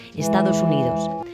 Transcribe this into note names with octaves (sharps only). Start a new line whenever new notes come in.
E3 G#3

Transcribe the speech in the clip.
Estados Unidos.